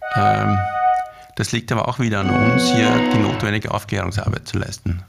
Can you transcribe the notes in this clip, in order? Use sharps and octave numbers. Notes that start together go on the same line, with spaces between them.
D#5 F#5
F2 B3 C#5 F#5 C#6
D#4 F4 D#5 C6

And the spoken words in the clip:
Ähm das liegt aber auch wieder an uns, hier die notwendige Aufklärungsarbeit zu leisten.